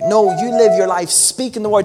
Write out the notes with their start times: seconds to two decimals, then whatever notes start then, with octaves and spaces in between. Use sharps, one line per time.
0.01 E5
0.25 F#5
0.51 E5